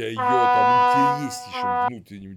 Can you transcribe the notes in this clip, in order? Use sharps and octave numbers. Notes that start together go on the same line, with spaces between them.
B3
B3